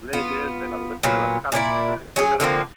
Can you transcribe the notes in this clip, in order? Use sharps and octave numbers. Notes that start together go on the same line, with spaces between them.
B3 F4
A#2 F#3 B3
A#2 D4 E4 D5
F#3 C#4 G#4
D3 F3 A#3 C4